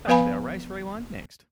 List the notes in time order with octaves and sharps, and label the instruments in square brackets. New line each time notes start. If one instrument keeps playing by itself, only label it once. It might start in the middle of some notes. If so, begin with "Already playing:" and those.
[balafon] F3 B3 B4 F5 G#5 B5